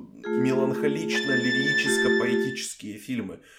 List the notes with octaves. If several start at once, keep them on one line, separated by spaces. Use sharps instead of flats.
A3 F4 G#4
A6
A3 F4 G4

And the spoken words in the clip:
меланхолично, лирическо, поэтические фильмы.